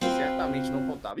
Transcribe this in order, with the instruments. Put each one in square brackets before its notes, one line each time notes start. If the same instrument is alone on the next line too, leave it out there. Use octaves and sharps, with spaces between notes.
[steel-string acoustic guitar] C4 F4 F#4 B4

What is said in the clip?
Certamente não contava.